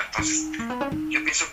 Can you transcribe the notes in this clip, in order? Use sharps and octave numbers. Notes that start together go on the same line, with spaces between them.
D#4
A#3
B3
C#4
D#4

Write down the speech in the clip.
Entonces, yo pienso